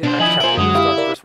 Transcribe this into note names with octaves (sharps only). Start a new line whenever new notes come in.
B2 D4 C5
F3 E4 D#5 G#5 D#6 F#7
F4 A#4 C5 E5 G#5
F#2 D3 F#3 G#3 D#6
E4 G4 F5
A#4 D5